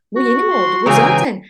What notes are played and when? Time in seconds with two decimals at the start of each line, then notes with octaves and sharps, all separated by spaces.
0.16 F#4
0.50 C6
0.86 G#2 C#3 E3 G#4 G5 G#5 A#5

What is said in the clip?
Bu yeni mi oldu? Bu zaten